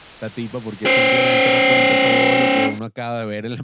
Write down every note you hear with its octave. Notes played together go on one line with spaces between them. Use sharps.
C#4 C5